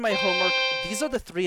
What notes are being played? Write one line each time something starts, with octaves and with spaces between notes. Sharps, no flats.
C5 G5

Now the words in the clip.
my homework. These are the three